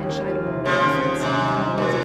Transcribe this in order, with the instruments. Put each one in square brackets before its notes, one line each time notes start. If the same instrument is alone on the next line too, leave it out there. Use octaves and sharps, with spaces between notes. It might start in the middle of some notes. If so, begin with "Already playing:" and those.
Already playing: [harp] D#2 G3 [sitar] C#3
[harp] A#3
F4
C3
[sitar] C#3 F3 [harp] A#3
[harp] D#3
D#3
[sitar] G#2 [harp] C3
[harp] G3
G3
[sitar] A#2 [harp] D#4